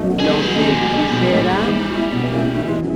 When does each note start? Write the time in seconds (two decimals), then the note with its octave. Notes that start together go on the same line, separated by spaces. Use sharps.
0.20 G3 G#4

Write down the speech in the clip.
não sei o que será.